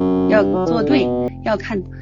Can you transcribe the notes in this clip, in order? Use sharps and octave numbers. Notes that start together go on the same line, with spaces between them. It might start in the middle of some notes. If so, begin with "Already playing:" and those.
Already playing: F#2
G2
F#3
E3
D3
C3
B2